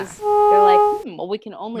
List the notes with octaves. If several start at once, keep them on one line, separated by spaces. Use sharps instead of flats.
G#4